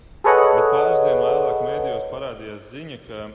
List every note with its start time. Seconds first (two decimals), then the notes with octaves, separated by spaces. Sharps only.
0.24 G#4 A4 B4 C#5 D#5 F#5